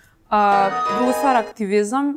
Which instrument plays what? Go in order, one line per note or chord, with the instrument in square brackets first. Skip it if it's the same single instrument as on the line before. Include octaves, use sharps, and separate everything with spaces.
[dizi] D#6
[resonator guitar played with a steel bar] E2 A#4 F#5 [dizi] B4
[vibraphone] A4 [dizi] D#6
[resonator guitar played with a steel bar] F#3 F#4 [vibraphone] A#4 D#5 B5
[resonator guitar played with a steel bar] C4 G#4 [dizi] G#5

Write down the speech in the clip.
A, druga stvar, aktivizam.